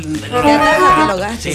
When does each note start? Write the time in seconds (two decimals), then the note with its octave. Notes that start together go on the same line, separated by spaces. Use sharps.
0.32 B3
0.44 D4
0.60 D#5
0.78 F#4
0.96 D#4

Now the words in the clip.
Te gastás ataja que lo gastes.